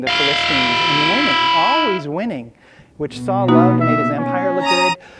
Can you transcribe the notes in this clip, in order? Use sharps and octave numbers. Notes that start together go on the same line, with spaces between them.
E4 F5
B2
A#3 B3 D#4 F#4
E5
C#4
A#5 D#6